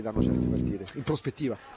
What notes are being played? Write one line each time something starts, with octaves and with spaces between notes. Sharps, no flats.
B1 E2